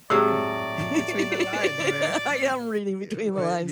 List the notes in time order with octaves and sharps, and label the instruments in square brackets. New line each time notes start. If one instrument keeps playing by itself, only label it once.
[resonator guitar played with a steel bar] A2 F#3 [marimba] C4 G4 G#4 [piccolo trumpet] D5 [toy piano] E6